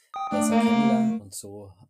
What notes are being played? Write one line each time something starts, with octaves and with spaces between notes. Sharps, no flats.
G5 D#6
A3 D4
A#3